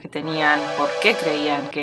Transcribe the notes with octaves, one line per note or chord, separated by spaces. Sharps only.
B4 C#5 D5 E5 G5 G#5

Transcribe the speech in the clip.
que tenían, por qué creían que